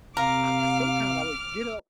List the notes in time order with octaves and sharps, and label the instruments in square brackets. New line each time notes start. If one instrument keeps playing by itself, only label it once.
[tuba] C3 [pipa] A#4 [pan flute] F5 [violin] D6 F6